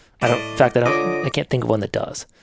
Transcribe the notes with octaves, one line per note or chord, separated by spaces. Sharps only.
A2 D5 D#5
D3 F4 C#5 D#5 D6 D#6